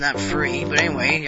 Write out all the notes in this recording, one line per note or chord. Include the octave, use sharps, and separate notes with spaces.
G2
F3
F3
G2
G2
F3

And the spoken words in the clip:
not free. But anyway,